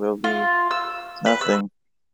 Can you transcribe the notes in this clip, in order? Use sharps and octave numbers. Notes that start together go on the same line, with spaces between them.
F4
E6
B4
E6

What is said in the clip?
there'll be nothing.